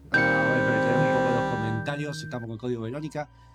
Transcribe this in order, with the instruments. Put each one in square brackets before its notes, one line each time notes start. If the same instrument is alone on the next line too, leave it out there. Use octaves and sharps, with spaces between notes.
[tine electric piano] D#3 C#7 [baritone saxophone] G3 [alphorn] C4 [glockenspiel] G6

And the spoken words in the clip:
a ver, espera, leo un poco los comentarios. Estamos con el código Verónica.